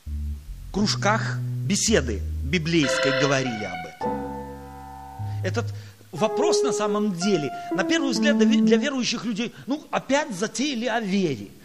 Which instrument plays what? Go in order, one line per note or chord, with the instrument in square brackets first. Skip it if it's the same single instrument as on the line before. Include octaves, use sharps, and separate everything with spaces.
[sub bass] D2
F1
B2
D#2
[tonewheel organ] C5 E5 B5 F6 A6
F#5
[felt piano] C#2 B4 A5
[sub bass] G#2
[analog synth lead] G#4
F5
E4
A3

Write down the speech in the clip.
кружках беседы библейской говорили об этом. Этот вопрос на самом деле, на первый взгляд, для верующих людей, ну, опять затеяли о вере.